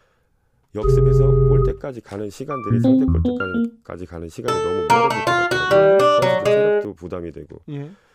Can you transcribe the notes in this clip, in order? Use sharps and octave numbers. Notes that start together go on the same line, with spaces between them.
F#1 C3 G#4
D6
A#2
C4
E2
B3
F6
A#3
A4
A#3
A3
F4
F#4
G3
D4
F#3
G#3